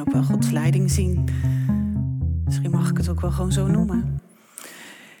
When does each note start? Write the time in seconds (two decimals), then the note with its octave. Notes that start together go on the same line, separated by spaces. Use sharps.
0.07 C#4
0.14 C#3 C4
0.30 G#3
0.39 C#3 A#3
0.65 C#3
0.91 E2
1.17 C3
1.44 C3
1.69 E2 G#3
1.96 C3
2.21 E2
2.47 C#3
2.73 C#3 F3
2.99 E2
3.25 C#2
3.51 C#3
3.69 E3
3.77 C#2 F3
3.94 A#3
4.03 C#3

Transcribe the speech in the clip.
ook wel Gods leiding zien. Misschien mag ik het ook wel gewoon zo noemen.